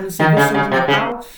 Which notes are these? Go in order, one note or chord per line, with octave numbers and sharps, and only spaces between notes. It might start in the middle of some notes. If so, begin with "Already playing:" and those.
D#3
C#3
C#3
C3
C#3